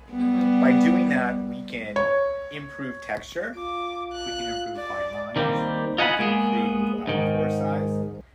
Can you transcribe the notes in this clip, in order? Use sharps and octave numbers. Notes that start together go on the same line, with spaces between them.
G3 B3
C#5
F4 D6
F#6
D5
D#3 G3 A#3 C4
F4 D#5 F#5 G#5 A#5 B5
G#3 A#3 B3 G#4
G#2 D#3